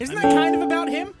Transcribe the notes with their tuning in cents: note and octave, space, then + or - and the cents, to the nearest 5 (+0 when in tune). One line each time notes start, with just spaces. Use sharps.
C#4 +35 A4 +0 G5 +0